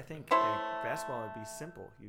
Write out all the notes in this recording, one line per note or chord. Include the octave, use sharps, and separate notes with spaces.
A3 E4 C5 C#5